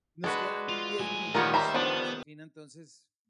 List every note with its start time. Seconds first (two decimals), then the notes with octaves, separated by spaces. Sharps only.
0.24 G#3 D4 F#4 B4
0.69 F4
0.99 A2 G#5
1.34 D#3 G3 B3 F4 A#4 C#5
1.54 G3 C5 E5 A#5 B5
1.74 F3 B3 D4